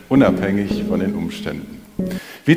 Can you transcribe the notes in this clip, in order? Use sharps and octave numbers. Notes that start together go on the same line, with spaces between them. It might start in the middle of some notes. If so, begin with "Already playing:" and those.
G#3
F#3
G#3
F#3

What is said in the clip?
unabhängig von den Umständen. Wie